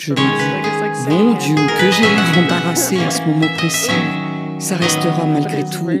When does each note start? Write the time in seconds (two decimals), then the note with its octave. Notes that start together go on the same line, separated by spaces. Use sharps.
0.16 D#3 G#3 C#4 C#5
0.39 B4
0.64 G#4
1.10 D#3 G#3 B3
1.57 G#4
1.68 A#4
1.79 B4
1.92 D#5
2.02 B2 F#3 C#4 E5
2.18 F#5
2.33 E5
2.49 F#5
2.95 E3 A#3 C#4
3.42 E5
3.58 D#5
3.74 E5
3.88 D#3 F#3 C#4 E5
4.82 D#3 F#3 B3 D#5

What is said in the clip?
je me dis, bon Dieu, que j'ai l'air embarrassé à ce moment précis. Ça restera malgré tout